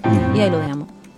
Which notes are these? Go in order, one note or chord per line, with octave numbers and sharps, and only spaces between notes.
A2 F3 C4 G5